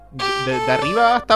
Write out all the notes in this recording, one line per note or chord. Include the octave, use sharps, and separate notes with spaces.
G4
A4
D5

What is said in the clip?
de arriba hasta